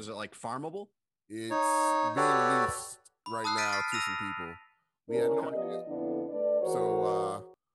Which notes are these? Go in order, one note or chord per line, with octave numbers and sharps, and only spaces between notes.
D#4 C#5
F#4 G4 A4 B4 C#5 D5
B5
A5 D#6 E6 F#6 C7
F6 A6 B6 D7 D#7
F6 A6 B6 C7
E6 A#6 D#7 F7
C#4 D4 E4 A#4
F3 B3 G4 D5 D#5
F2 D3 B3 D4 E4
A3 D4 B4 D5
E3 F#4 G#4 A#4 C5 C#5